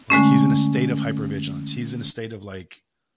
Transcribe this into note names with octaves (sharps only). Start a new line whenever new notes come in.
D3 G#3 A3 C#4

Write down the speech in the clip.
Like he's in a state of hyper vigilance. He's in a state of like